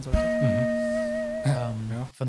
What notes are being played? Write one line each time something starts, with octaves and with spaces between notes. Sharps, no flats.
A#3 D#5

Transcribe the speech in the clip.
sollte. Mhm. Ähm, ja, von